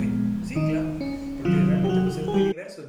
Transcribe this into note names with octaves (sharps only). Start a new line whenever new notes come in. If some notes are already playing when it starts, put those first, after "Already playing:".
Already playing: A#2 F3 G#3 B3
D#3 D#4
C#4
C3 D#3 F3 F#3 F4
G4
F#3 F#4
G#4
G3 G4